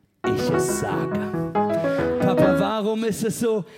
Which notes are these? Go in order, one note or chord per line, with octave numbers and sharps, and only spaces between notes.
C#2 F#4
B3
C#3 E3
F#4
C#2
C#3 E3
G#2
E3
G#2 G#4
E4
E3
C#4
E2 B3
D#3 B3
D#4
E2 C#4